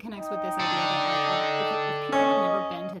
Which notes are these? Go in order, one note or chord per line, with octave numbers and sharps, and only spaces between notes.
D#4 D#5 G5
A4 D5
C#4 D#5